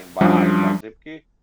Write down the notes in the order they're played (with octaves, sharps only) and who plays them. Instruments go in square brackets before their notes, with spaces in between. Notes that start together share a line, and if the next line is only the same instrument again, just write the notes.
[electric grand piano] F#2 F3 [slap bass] G3 D4